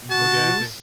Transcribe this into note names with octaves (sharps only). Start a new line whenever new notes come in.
F#4 A5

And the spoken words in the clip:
Do do. News,